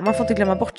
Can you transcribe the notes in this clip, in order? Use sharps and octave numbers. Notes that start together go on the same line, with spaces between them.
E2 D3 F3 C5 E5
D5 F5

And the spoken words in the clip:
man får inte glömma bort